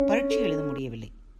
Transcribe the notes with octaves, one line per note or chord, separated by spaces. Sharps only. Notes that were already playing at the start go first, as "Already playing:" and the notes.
Already playing: C#4 D4 C#5
C#5
A4
D4